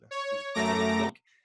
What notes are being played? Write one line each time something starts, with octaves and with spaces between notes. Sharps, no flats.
C#5
F#2 A3 A#5 D6 A#6